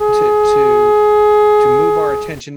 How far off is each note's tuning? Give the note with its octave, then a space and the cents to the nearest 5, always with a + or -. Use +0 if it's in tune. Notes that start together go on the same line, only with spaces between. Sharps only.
G#4 +20